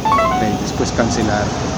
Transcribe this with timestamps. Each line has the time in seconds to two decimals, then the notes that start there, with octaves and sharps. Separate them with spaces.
0.05 A5
0.12 C#6
0.18 E5
0.25 C6
0.31 F#5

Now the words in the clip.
referentes pues cancelar